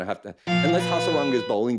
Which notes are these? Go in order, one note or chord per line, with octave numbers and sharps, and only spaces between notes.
A#2 F3 F5
B4